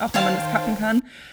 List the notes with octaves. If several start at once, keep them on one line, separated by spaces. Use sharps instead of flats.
D#3 C5 C#5 F5 G5 A5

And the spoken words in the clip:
auch wenn man das kacken kann.